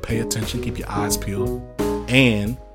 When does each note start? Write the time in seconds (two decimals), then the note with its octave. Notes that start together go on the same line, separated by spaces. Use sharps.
0.13 G#3 D4 G#4
0.55 B2
0.96 G#3 D4 G#4
1.37 B2
1.79 G#3 D4 G#4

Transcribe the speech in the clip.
Pay attention. Keep your eyes peeled. And